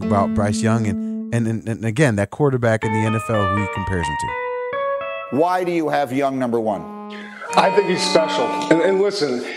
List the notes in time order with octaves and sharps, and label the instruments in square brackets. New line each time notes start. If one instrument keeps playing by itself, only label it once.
[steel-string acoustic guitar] A3
[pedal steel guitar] A4
D#5
D5
A#4
A#5
A#5
B4
C#5
E5
[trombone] G#3
[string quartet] F#3 D#5 [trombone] A#4
[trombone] D4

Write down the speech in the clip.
about Bryce Young and, and, and, and again, that quarterback in the NFL who he compares him to. Why do you have Young number one? I think he's special. And, and, listen,